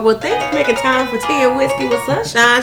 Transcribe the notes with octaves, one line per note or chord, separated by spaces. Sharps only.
F5
B3 D#4 G#4 D#5 F#5
C#5 F5
C#5 F5
B4 D#5
A#4 C#5
C#5
B4
A#3 F4 G#4
C#5
B4
A#4 C#5